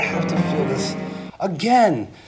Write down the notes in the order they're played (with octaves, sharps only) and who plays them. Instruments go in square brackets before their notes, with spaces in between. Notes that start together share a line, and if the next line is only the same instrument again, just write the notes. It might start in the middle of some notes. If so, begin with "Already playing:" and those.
Already playing: [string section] G#1 F#2 D#3
[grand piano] E3
F3
G3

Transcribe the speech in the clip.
have to feel this again.